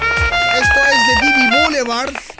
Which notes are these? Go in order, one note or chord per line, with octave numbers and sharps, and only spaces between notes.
A#4
F5
G#5
A#5
G5
F5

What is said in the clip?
Esto es de Divi Boulevard.